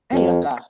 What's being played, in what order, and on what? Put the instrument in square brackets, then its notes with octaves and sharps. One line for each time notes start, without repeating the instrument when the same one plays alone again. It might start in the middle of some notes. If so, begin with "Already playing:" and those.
[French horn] F2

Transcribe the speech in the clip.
ella acá,